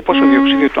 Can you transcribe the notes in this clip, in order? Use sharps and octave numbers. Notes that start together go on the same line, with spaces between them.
C#4